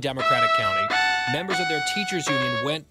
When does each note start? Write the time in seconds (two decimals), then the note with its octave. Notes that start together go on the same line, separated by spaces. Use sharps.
0.19 E5 E6
0.90 F#5 A5
1.50 F#5
2.26 C#5